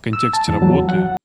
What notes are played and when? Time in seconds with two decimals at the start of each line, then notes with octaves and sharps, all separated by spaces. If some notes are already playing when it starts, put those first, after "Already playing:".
0.13 E6
0.33 A5
0.48 E2
0.62 F#3
0.89 F#5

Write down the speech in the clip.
контексте работы,